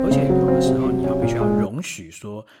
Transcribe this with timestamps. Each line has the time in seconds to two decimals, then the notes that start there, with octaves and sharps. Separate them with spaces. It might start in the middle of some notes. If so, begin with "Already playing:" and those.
Already playing: C4
0.11 C#3
0.29 F#3
0.48 C4
0.66 C3
0.85 F#3
1.04 C#4
1.22 A#2
1.40 G#3